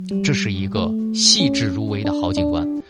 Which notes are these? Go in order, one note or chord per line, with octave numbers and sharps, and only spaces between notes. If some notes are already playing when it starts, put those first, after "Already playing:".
Already playing: F#3
G3
A3
C#4
D4
D4